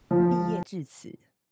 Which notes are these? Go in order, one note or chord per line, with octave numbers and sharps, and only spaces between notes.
F3